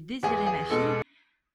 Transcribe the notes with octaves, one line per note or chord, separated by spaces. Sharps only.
E2 G#4
G#4
B2 G#3 A4